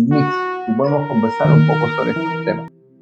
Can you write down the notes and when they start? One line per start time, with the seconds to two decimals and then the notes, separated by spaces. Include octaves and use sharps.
0.12 F#4
0.88 A#4
1.45 D#3
2.16 E3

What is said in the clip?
un mix. Y podemos conversar un poco sobre estos temas.